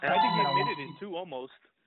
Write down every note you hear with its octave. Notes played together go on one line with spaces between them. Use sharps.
F5
A5
B5